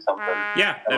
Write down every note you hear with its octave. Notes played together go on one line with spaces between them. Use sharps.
G#3